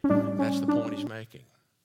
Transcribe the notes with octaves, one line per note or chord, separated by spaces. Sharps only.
C#4
A2 G3 D4
C#4
D4